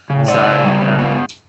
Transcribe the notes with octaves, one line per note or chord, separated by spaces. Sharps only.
C#3
C#3 D5
C#3
G3
C#3
B3